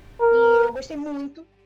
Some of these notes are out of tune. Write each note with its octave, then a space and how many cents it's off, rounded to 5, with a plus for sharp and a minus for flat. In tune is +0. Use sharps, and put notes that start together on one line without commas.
A#4 +0